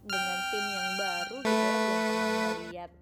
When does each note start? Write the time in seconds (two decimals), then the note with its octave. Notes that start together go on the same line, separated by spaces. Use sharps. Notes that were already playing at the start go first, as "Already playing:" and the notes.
0.10 G5 F6
1.45 A3 B4